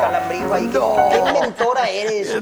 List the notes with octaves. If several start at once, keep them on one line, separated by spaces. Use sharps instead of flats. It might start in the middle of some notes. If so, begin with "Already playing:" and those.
Already playing: F#2 F#5
C#2 C#3 F#3
F#5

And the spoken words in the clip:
el calambrijo ahí? ¿Qué- No. ¿Qué, inventora eres?